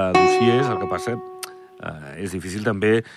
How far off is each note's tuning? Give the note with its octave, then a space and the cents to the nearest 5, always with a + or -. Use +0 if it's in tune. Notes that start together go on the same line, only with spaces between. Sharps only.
F#4 +5